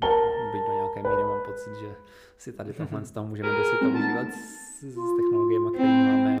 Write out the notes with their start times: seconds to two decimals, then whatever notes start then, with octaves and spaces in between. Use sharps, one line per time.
0.02 A#4 A5 G7
1.05 B4
3.43 G4 G#4 A#4 B4
3.81 G#3 C4 F#4
3.95 A3 B3 D#4 A5
4.95 F4
5.75 C4 E4